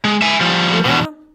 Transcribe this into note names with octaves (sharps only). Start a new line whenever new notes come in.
G#3
E5 G#5
F3 G3
E2 B2